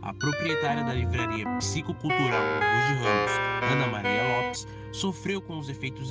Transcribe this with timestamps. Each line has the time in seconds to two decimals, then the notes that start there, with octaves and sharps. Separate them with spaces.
0.21 F#6
0.33 D5
0.49 A#4
0.69 A#3
0.95 F2
1.19 E4
1.46 B3
1.62 G2
2.10 F#4
2.31 D#2
2.61 G#4
3.05 G#2
3.27 G3
3.61 B2
4.04 B3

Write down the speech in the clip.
A proprietária da livraria psicocultural no Ruge Ramos, Ana Maria Lopes, sofreu com os efeitos